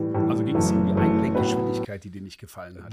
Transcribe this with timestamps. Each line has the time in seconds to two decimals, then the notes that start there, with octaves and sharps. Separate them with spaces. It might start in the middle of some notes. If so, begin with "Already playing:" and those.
Already playing: A2 E3 G3
0.14 A2 E3 G3
0.54 F#1 F#2 E3 A3
0.95 F#1 F#2 E3 A3
1.35 A2 F#3 B3 F#4 B4